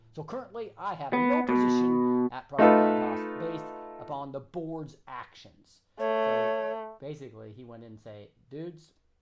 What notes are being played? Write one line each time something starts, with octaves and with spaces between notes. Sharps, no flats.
B3
B2
A3 D#4 F4 A4 B4
A3 C#5